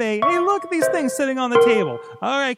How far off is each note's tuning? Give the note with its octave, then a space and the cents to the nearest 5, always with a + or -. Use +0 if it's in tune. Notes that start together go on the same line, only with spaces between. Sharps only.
E5 +15 C#6 +10
C5 +0 E5 -45
A#4 +0 G5 -35 C6 +0